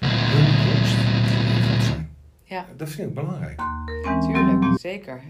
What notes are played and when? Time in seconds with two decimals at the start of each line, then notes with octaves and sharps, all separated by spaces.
0.03 D2 A#2
3.59 D#2 A#3 C6 F#6
3.88 A#4
4.04 E3 G#3 C4 C#4
4.34 F#3 G3 C4 G4 E6 A6
4.62 A#2 F3 A#3 C4 G4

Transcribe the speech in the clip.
hun komst geregeld zijn. Ja. Dat vind ik belangrijk. Tuurlijk, zeker.